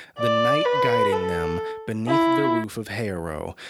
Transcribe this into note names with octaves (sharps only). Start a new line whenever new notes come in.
D5
B4
A4
E4